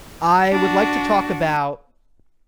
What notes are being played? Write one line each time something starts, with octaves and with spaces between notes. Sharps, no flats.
D4 F#4